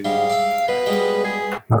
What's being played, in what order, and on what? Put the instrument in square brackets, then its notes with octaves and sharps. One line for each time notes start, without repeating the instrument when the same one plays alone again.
[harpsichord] G#2 G3 [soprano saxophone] F5
[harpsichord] D5 E5
[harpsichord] B2 [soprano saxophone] B4
[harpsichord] B2 G3 G#3
[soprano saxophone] G#4